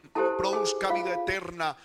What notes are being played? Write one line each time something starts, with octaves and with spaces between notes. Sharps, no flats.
E4 G4 A4 C5 A5
G#4 G#5
F4 F5